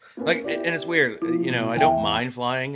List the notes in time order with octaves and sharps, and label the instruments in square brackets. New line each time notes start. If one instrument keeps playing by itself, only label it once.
[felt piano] A#3 B3 C#4
E4 G4 D5
[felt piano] F3 [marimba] E4
[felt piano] B2
[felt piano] E2 [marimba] E5 G5 G#5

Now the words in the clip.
Like, and it's weird. Uh, you know, I don't mind flying.